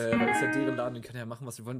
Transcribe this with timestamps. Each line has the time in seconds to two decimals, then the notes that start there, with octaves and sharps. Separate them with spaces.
0.13 A#3
0.20 F#4
0.28 G#4
0.35 D#4